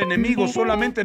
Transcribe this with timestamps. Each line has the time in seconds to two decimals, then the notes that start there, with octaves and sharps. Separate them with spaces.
0.02 C5
0.17 A#3
0.38 B3
0.56 F#4
0.73 G#4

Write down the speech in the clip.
enemigo solamente